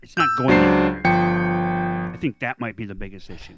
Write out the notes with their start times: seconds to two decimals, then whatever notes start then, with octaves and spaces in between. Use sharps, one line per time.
0.17 E6 G6
0.48 C#2 F#3 D4 C5 C7
1.04 G1 F3 G5 C#7